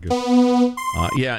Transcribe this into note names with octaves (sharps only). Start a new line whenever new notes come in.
B3
C6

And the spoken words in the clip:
good. Uh, yeah,